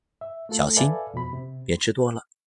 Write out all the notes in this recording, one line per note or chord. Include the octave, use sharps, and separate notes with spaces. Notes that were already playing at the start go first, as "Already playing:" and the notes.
E5
A3 F4 A4
A4 B4 D5 E5 F5 G#5
F2 B2 F3 B5
C3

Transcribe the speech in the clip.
小心别吃多了。